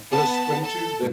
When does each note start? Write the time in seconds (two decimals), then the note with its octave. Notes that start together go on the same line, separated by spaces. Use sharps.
0.11 B3 A5
0.63 A4 A5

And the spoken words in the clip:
first went to, then